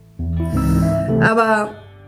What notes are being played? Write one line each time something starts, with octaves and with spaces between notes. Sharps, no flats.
E2
E4
C#2 G#2 E3 C4 D#4 E6
E5
C3 E3 A3 C4 A4